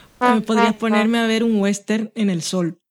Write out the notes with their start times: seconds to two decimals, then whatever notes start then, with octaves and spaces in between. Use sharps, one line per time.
0.22 B3
0.56 A#3
0.91 G#3